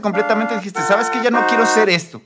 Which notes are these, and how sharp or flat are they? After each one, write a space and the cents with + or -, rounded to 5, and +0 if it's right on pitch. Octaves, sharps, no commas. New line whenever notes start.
F#3 +40 D4 -15 F5 +0
F4 +0 A4 +45 F#5 +30
D#4 +0 F#4 +0 C5 +5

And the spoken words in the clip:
completamente, dijiste, sabes que ya no quiero ser esto,